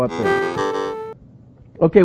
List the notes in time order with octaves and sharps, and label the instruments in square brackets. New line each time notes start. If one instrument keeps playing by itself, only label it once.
[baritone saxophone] E2
[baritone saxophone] F2 [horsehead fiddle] G4
[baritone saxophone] F2
[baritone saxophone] G2 [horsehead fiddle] A4
[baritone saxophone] G2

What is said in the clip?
up there. Okay,